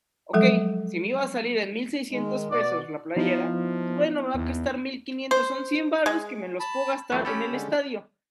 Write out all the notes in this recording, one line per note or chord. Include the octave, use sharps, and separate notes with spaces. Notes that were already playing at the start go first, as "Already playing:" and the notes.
F3 F#3 G#3 A4 E5
D#3 G#3
B2 F#4 D5
F3 B3 D#4 E4
E2
C5
G#3
A5 B5
F2 E3 F#3 A3
C#4 G4 A4 B5
D3 G#3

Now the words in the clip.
ok, si me iba a salir en 1.600 pesos la playera, pues bueno, me va a costar 1.500, son 100 varos que me los puedo gastar en el estadio,